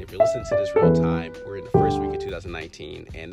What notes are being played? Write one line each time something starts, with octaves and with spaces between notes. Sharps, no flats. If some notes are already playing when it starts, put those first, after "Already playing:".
E5
D5
A4
E2 E3 B3 B4
D2 D3 G3 G4